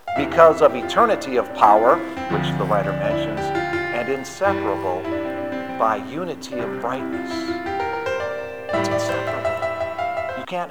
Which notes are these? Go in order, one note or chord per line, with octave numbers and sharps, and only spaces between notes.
F5
E2 C3 E3 E5
E5
E5
G4
F4
E4
D4
D4
C4
D4
E4
F4
E4
C4
D2 D3 F3
D4
D4
E4
G4
F4
F4
G2 E3 G3
E4
D4
C4
D4
C4
C4
D4
C2 C3 G3 C4
C4
E4
F4
E4
F4
G4
A#4
A#4
C5
D5
D5
A2 G3 E5
D5
C5
E5
E5
E5
E5
F5
E5
C5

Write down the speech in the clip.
because of eternity of power, which the writer mentions, and inseparable by unity of brightness. It's inseparable. You can't